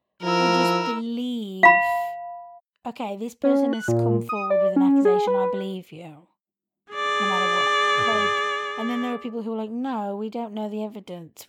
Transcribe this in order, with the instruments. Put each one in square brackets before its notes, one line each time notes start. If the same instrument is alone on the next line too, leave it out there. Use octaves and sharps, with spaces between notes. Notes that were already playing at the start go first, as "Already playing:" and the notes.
[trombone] F3 [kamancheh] E4 E6 [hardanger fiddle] A#4
[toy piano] F5 B5
[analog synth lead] C#4
F#6
A#2
D#6
D5
C#4
G#4
B4
[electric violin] G#4 D5